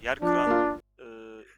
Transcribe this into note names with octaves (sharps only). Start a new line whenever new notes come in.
F3 D4
A#3 F4